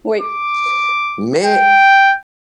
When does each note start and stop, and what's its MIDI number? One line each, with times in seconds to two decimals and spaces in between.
0.21 1.31 86
1.43 2.14 79